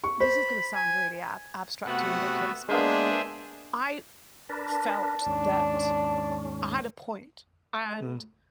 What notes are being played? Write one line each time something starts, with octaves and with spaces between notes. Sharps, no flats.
C#6
C5 B5
G#5
C3 A3 B3 F#4 F#5
G#3 A#3 B3 D4 G#4 C5 E5
D4 A#4 B4 A5
D#2 G#2 C#4 D4